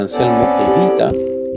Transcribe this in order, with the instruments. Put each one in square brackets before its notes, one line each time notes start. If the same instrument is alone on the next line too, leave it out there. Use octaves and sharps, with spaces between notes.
[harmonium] B3 C#4 A4 D5